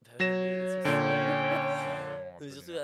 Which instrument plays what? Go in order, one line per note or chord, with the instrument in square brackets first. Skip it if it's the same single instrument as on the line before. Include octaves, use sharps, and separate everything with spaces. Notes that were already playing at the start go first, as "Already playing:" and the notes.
[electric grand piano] F#3 A#6 E7 [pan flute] C#5
[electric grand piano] A#2 D3 [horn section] C#4 G5